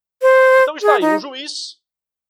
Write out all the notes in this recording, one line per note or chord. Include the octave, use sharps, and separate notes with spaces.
C5
G#4
D#4